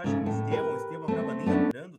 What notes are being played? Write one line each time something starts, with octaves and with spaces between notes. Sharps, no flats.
G#2 C#3 A3
A2
G4 A#4 B4
A3 C4
A3 B3 C#4 D4 E4